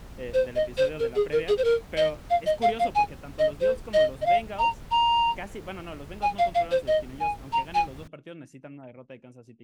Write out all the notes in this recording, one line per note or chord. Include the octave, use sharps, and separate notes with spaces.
C5
D#5
C5
A#4
G#4
A#4
G#4
C5
A#4
D#5
F5
D#5
F5
F5
G#5
D#5
C5
D#5
D#5
F5
A#5
A#5
G#5
F5
F5
C5
D#5
G#5
A#5
G#5